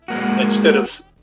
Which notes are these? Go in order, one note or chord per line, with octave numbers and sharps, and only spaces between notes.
G#3 A#3 F#4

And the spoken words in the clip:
instead of